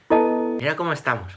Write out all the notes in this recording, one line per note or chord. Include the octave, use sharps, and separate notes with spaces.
B3 E4 A4 D#5 A5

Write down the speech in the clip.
Mira cómo estamos.